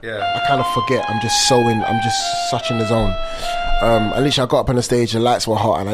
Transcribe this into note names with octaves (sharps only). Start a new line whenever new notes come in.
F5
C6
G#5
G5
F5
E5
F5